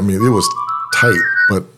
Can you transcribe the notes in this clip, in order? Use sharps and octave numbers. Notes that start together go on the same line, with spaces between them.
C#6
B5
C#6
D6
E6
F#6
A#6
G6
F#6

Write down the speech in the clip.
mean, it was tight. But